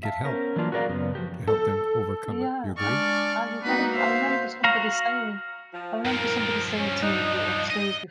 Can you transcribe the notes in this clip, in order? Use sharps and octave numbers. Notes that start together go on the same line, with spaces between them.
E5 F5 A5
B3 C#4 A#4 C5
D3 E3 F#3 A#3 D4 F4
F#4 G#4 A#4 C#5 D5 F5
F#2 C#3 B3
F3 F#4 G4
A4
G#3 D4 D5 C#6 F6
A#3 B3 D#4 F#4 B4
C5 E5 F5
F#4 F5 A#5
F3
G2 D#3 F3 A#4
C#4
D4 D#4
D#5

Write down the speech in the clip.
get help to help them overcome yeah, it. Do you agree? I, I remember. I remember somebody saying. I remember somebody saying to me, "It'll stay with you